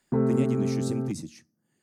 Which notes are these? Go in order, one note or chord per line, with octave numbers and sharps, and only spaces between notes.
C3 A3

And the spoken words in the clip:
Ты не один, еще семь тысяч.